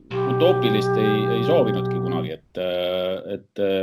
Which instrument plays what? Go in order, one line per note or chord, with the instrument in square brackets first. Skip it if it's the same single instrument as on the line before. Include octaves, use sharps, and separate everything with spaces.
[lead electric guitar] B1 [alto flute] G4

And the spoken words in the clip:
utoopilist ei, ei soovinudki kunagi, et, äh, et